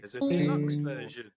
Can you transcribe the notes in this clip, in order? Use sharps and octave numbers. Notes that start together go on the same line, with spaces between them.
C#4
F3
D3